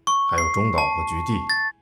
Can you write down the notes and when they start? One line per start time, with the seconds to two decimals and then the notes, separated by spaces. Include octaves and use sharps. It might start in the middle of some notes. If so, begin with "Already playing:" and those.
0.07 C#6
0.38 C7
0.78 A5
1.50 A6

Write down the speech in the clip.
还有中岛和菊地，